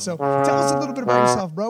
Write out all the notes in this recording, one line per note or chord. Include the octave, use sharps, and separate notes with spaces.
C#3
B2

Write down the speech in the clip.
so Trying. tell us a little bit about yourself, bro.